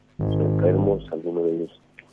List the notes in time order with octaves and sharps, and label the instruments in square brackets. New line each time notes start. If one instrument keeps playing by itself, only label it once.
[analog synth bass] G#1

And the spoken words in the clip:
enfermos, alguno de ellos